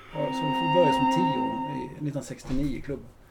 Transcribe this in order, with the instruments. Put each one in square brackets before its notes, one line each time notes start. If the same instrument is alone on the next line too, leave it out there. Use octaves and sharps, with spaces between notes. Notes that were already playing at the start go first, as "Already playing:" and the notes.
[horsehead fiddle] C4 A#5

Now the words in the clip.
Ja, Så började som 10 år i 1969 i klubben.